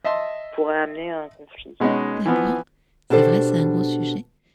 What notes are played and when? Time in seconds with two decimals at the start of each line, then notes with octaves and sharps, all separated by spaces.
0.05 D#5 E5 A5 C6
1.80 B2 G#3 B3 C#4 D#4
2.26 E3 F3 B3
3.10 B2 D4 G4 A4 C5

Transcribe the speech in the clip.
pourrait amener à un conflit. D'accord. C'est vrai, c'est un gros sujet.